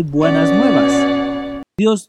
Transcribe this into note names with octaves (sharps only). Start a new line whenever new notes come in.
B2 C#4 C#5 D5 F#5